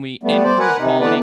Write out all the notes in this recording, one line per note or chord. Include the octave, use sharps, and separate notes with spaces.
G3 A3 B3
C5 D5
A#4 B4 F#5 G#5
C3 D#4
E3 A3 B3 B4 D5